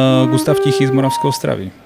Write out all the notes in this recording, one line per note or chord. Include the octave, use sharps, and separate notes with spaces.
D#4
G4
A#5